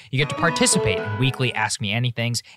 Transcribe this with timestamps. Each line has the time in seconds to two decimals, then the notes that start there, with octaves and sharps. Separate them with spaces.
0.22 B2 D#5
0.30 C#5
0.37 D#4 D#5
0.47 B3 B4
0.60 B2
0.72 A3 A4
0.98 B2 G#3 B3